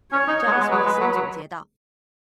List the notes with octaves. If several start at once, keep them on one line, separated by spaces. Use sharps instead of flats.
C#4 C#5
D#4
G#3
B3
G#3
F#3 B4
G#3
F#3
F#3